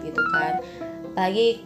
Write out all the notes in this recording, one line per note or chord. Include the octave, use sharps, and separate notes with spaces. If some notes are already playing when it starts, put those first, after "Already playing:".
F6
E6
F#6
F#5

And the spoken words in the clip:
gitu kan. Apalagi